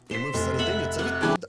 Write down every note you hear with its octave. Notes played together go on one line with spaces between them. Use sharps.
C5 B6 C7 E7
F1
E5 F#5 B5
C3 F#5 C#6
C#3 E3 D4 G5 A5 G#6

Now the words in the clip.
і ми всередині це відповід...